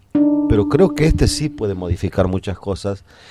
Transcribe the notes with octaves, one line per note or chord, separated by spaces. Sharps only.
D4 D#4